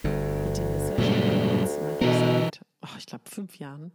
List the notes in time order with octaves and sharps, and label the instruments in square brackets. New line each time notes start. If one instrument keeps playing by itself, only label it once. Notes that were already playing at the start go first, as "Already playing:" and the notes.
[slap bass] G1 G2 [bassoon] D2
[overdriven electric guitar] F#2 G3 [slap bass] A#2 C#3 G#3
[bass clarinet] B2 [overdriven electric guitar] E3 A#4 [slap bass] B3